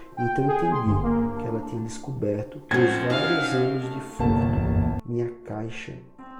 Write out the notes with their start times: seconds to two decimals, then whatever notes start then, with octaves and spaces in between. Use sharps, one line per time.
0.17 G5
0.48 G#4
0.72 C6
0.86 G1
1.03 A#3
2.71 F3 C4 C#4 F#4 G#6
3.10 D#4 F5
4.19 G1 C2 A#3 A5
4.53 F#1 E2 A#2